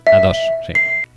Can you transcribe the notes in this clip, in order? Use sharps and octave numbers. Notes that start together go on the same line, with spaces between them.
E5
C7